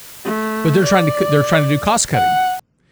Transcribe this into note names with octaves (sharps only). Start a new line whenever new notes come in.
A3
D5
F#5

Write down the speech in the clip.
But they're trying to they're trying to do cost cutting.